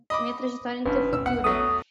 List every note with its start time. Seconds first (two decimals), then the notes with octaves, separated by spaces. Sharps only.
0.10 D#5 B5 D6
0.85 F1 C2 G2 C#4 D4 B4
1.13 D2 B2 C#4 E6
1.26 A#1 E2 B3 F#5
1.44 F#3 A3 D#6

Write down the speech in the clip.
minha trajetória no teu futuro.